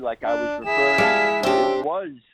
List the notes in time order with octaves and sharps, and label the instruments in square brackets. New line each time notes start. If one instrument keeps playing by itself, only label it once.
[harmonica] D4
[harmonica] E4 G#4 [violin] B6 E7
[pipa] G3 F5 A5 [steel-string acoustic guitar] G#3
[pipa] C#3 F3 E5 [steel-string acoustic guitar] C4 G4 [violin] D4